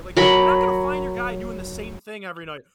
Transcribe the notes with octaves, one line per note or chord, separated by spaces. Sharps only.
F#3 A#4 B5